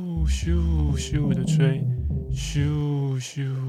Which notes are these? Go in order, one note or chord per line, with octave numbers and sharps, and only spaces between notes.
C2
D2
C3
G1
F3
D#3
B2
D2
C3
G#1
E2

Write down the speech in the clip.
咻咻的吹，咻咻